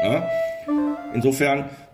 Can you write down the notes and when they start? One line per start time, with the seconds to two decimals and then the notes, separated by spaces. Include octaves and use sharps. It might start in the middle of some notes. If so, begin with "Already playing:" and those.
Already playing: E5
0.68 D4 D5
0.78 C5
0.87 E5
0.97 F5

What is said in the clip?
Ne? Insofern